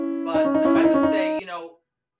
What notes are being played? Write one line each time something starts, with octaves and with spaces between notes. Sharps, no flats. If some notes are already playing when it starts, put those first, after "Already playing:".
Already playing: C#4 E4
D#4
C#4
D#4
C#4 E4
E4
D#4
C#4
D#4